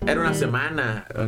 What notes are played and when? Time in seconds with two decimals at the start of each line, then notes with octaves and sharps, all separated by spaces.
0.02 A#1 A#2 G3
0.14 F3
0.26 D#3 G3